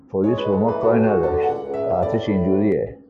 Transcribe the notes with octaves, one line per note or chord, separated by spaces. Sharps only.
G#3 C#5
B4
G#3
A4
E3 B4
F#4 A4
F#4 G#4
D3 A4
C#2 F#5
C#2
E5
B3
A2 D5
A2
F#3